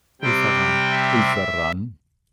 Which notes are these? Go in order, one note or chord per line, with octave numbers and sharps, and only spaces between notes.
C3 G3 C4 G5
E5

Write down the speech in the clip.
Ulferan. Ulferan.